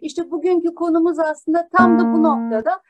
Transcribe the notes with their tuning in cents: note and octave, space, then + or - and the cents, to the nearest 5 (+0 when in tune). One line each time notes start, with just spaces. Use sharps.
A#3 -20